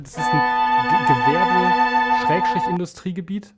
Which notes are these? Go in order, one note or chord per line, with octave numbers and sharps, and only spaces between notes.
B3 A5